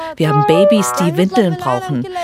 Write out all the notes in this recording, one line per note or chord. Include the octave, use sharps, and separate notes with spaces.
G#4
D5
B2